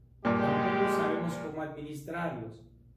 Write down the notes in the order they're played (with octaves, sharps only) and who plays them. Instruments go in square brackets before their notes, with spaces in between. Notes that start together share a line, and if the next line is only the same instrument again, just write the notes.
[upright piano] G2 A#2 [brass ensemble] G#3 G4